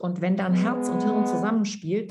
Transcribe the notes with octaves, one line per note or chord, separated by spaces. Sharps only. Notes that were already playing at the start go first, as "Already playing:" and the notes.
G#3 B3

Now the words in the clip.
Und wenn dann Herz und Hirn zusammenspielt,